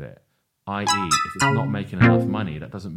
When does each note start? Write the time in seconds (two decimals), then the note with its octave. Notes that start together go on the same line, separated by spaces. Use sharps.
0.87 G#5 B5 E6
1.11 D#6 E6 A6 B6 D#7
1.40 C#3 B5 F6 D#7
2.01 A#2 A#3 C4 F4